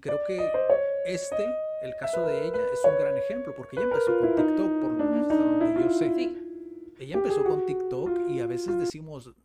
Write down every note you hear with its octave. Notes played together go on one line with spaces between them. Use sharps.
D5
D#5
C5
C#5
D#5
E5
B4
A#4
B4
C#5
B4
A#4
F4
E4
D#4
D4
D#4
E4
F4
G4
G#4
F#4
F4
F4